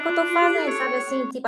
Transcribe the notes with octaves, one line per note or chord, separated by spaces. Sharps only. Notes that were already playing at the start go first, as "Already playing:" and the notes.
Already playing: D4
F4
F4
G4
A4
C#5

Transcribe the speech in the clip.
que eu tô fazendo, sabe? Assim, tipo,